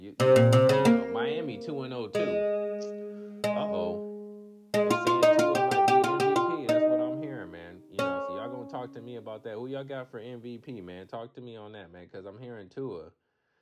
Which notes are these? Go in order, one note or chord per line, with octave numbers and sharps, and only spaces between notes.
C3
A#2
C3
C#3
A#3
G#3
G#3
G#3
F4
F4
D#4
F4
G4
G4
G4
F4
G4
F4
D#4
C#4